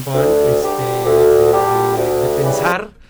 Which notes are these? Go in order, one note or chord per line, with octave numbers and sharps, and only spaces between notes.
D2
D3 G3 D4 G4
D2
D3 G3 D4 G4
D2
C#3 E3 G3